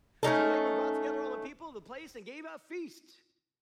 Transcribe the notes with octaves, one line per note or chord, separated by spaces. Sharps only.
A3 C#4 D#4 A4